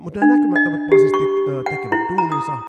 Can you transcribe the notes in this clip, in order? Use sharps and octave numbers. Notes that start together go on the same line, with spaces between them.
D4
D#5
G4
C#6
F#5
E4
A#5
D#6